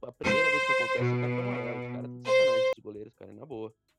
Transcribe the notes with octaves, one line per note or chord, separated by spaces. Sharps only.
C5
B2
C5